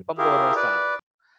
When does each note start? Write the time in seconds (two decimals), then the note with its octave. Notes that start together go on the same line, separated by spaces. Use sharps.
0.18 E4 F4 G4 G#4 A#4
0.56 B4 D5